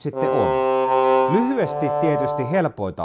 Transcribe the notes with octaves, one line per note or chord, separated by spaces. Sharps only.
C3
C3
D3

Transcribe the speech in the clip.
sitten on? Lyhyesti tietysti helpoita